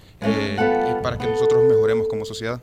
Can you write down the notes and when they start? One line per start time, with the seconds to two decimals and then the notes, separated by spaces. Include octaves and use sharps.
0.22 G#3 A3 C#4
0.58 G3 B3 F4 A4 F#5
1.20 B3 A4